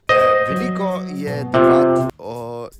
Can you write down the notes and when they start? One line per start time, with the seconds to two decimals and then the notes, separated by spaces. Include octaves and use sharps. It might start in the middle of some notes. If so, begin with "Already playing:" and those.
0.09 C5 D#5 F#5
0.50 F#3
1.27 B2
1.54 C3 F4